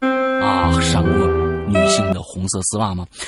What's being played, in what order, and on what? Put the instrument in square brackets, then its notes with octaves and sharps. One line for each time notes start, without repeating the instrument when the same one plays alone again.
[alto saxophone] C4
[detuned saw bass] E2
[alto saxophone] G4
[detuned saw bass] G3 [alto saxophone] E5